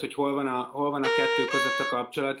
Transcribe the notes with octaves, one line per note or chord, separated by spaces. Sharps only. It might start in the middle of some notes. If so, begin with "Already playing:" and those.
A#4
C#5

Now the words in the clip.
hogy hol van a, hol van a kettő között a kapcsolat.